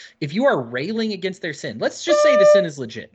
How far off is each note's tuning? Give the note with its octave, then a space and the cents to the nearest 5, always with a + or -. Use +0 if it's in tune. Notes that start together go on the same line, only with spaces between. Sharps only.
D5 +30